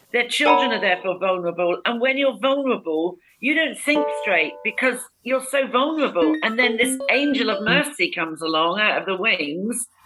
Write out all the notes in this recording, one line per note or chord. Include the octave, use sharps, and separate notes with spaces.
A#4 C#5 F#5 G#5 A#5 B5
A4 B4 D5
D#4
A#6
E6
A4
C4
C#5
G6
C4
D5
F3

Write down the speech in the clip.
Their children are therefore vulnerable. And when you're vulnerable, you don't think straight because you're so vulnerable. And then this angel of mercy comes along out of the wings